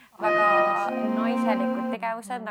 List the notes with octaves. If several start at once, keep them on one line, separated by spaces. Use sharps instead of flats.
F4 D#5
A#3 C4